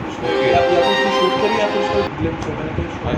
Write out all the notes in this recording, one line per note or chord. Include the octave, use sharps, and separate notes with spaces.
C4 G4 G#5
A#5
C6
C4 F4 G#4 A#5
C5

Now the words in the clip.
या, या तो उसने शूट करी या फिर उसका एक ग्लिम्स है मैंने कहीं सुना